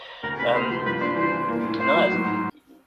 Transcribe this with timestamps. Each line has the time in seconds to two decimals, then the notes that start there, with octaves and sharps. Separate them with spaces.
0.23 D2 A#4
0.39 C3 B4
0.54 A#3 C5
0.70 F3 C5
0.86 G2 B4
1.01 D4 C5
1.17 E3 C5
1.33 E3
1.49 A#3
1.64 A2
1.79 A2 C5
1.95 F#3
2.11 G#2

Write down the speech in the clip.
Ähm, ne, also